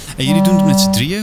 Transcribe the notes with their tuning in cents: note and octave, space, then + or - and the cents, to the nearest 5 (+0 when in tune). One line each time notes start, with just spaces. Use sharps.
G3 -25